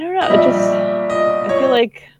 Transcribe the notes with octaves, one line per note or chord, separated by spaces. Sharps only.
D#5
A#1 A#2 G3 E5
D#5
C#5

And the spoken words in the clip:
don't know. It just I feel like